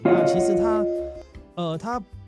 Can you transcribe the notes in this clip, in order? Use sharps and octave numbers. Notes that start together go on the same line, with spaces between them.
F4 C#5 D#5 E5 F#5